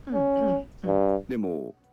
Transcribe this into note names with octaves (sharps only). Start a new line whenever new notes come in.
C#4
G2